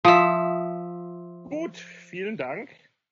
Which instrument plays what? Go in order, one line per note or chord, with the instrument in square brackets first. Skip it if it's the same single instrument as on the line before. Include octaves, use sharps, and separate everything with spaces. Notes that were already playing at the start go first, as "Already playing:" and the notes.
[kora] F3 [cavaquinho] E5 D#6